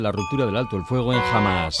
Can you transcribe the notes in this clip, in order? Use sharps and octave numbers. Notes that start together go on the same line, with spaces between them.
A5 D6 D#7
F#3 B4 C6 C#6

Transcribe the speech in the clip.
la ruptura del alto el fuego en Hamas.